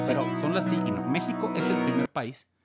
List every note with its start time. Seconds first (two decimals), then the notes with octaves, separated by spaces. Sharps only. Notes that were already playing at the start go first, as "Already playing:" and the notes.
Already playing: B2 F#3 B3 D#4
0.21 E4
0.66 B2 F#3 B3
1.60 B2 F#3 B3 A#4